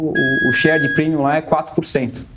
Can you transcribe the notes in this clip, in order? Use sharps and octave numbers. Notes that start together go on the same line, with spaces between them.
G#6